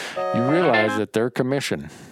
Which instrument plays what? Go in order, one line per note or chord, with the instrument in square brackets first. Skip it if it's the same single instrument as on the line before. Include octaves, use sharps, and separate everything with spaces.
[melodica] F#3 D#5
[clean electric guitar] D4
E3 E4 F#4
F4 C5 E5
[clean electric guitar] C4 [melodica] C5 G#5